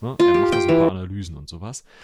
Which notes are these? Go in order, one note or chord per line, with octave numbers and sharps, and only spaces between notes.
F4
G4
G5
E3